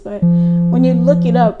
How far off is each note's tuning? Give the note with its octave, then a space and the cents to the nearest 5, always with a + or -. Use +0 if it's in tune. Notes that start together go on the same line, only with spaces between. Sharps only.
F3 -25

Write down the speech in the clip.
but when you look it up,